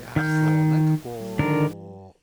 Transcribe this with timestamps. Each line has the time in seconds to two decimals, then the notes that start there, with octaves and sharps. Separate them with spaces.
0.16 D#3 F6 G6
1.39 D3 D#3 D4 A#4